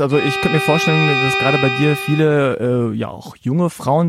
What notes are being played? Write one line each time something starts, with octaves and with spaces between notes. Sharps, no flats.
G4 D#6